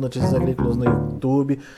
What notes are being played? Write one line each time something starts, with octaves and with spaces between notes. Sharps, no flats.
G1 A2 F#3 A#5
D#2 F3
C#2
D2 A2 B3 F4 D5 F5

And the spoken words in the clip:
Notícias Agrícolas no YouTube.